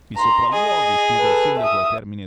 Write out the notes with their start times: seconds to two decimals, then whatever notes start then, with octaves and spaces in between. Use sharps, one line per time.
0.16 A#5 C6
0.53 G#4 D#5
1.18 A4 B4
1.59 E5 D#6